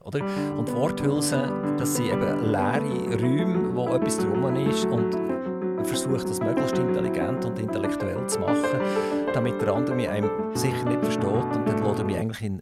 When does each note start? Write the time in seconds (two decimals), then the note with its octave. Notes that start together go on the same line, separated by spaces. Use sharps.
0.20 G3
0.36 D3
0.52 D3
0.68 B3
0.84 G3
1.00 D3
1.15 D3
1.32 B3
1.48 G3
1.63 D3
1.80 D3
1.95 B3
2.11 G3
2.28 D3
2.43 D3
2.59 B3
2.75 A3
2.90 F#3
3.07 F#3
3.23 E4
3.39 A3
3.54 F#3
3.70 F#3
3.86 E4
4.02 A3
4.18 F#3
4.35 F#3
4.50 E4
4.66 A3
4.82 F#3
4.98 F#3
5.13 E4
5.29 C4
5.46 F#3
5.62 F#3
5.78 E4
5.93 C4
6.09 F#3
6.25 F#3
6.41 E4
6.57 C4
6.73 F#3
6.88 F#3
7.05 E4
7.21 C4
7.37 F#3
7.52 F#3
7.68 E4
7.84 D4
8.00 C5
8.16 G3
8.32 A4
8.48 D4
8.64 C5
8.80 G3
8.96 A4
9.11 D4
9.28 C5
9.43 G3
9.59 A4
9.75 D4
9.91 C5
10.07 G3
10.23 A4
10.39 A3
10.55 B2
10.71 B2
10.86 D4
11.02 A3
11.18 B2
11.34 B2
11.51 D4
11.66 A3
11.82 B2
11.98 B2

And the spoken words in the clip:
Oder? Und Worthülsen, das sind eben leere Räume, wo etwas drum ist und äh, man versucht, das möglichst intelligent und intellektuell zu machen, damit der andere mich einem sicher nicht versteht und dann lässt er mich eigentlich in